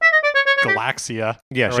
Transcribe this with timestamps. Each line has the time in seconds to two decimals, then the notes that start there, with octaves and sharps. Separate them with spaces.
0.02 E5
0.13 D#5
0.23 D5
0.35 C#5
0.46 C#5
0.57 C#5
0.68 G4